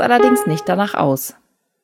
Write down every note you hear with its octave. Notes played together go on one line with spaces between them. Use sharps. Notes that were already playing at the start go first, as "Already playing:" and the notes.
G#4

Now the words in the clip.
allerdings nicht danach aus.